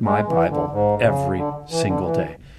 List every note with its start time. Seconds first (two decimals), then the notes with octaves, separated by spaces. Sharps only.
0.05 G#3
0.28 E3
0.50 D3
0.72 G#2
1.05 C#3
1.38 D3
1.71 E3
1.88 D3
2.04 E3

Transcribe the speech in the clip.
my Bible every single day.